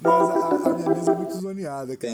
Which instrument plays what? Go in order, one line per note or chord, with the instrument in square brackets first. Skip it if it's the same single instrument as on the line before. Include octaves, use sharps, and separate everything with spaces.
[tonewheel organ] E4 G4 [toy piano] B4 E5 B5
[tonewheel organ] E4 G4
E4 G4
D4 F#4
C4 E4
E4 G4
E4 G4